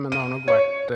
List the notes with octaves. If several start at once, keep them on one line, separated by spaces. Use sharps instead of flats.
D#7
C#5